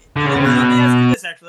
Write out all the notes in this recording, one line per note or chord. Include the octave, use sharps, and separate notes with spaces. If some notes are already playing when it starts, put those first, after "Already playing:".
D3
C#3
C#3
B2